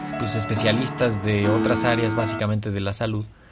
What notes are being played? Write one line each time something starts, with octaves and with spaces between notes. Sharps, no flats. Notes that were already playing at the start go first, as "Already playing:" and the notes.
Already playing: D2 D3 F#3 D4 F#5
E5
E5
E1 D2 D3 E5
E2 E3 A3
E5